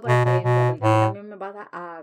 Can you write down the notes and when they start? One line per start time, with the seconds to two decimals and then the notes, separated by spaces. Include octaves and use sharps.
0.07 B2
0.25 B2
0.43 B2
0.81 A2